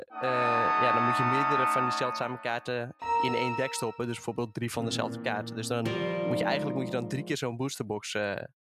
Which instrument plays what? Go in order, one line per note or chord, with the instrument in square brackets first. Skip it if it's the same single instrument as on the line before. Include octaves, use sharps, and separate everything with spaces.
[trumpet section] A3 C#4 D#4 F#5 A5 D#6
[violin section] A#4 E6 [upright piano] A#5
[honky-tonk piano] A#2 E3 C4
[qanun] F3 G3 A#4
[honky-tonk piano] G#2 D#3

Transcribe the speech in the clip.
uh, ja, dan moet je meerdere van die zeldzame kaarten in één deck stoppen. Dus bijvoorbeeld drie van dezelfde kaarten. Dus dan moet je eigenlijk moet je dan drie keer zo'n boosterbox uh,